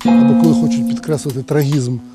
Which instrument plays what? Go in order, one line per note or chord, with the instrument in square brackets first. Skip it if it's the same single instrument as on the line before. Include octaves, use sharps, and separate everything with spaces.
[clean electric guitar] A#3 B4 C5 F5 G#5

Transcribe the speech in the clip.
або коли хочуть підкреслити трагізм